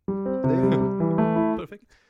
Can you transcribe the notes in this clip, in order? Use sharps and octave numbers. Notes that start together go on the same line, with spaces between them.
G3
C4
C3
G3
G3
E3
A3
E4